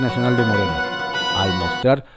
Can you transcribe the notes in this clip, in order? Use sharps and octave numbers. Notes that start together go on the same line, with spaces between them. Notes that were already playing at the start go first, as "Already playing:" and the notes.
Already playing: B4 F#5
F#3
F4
B3
B4
F#3
F4
B3
B4 B5
F3
F#4 F#5
B3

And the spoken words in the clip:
nacional de Morena, al mostrar